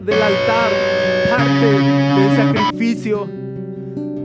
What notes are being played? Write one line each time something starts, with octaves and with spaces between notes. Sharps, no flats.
B4 C#5
C#3
A2 B5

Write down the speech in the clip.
del altar parte del sacrificio.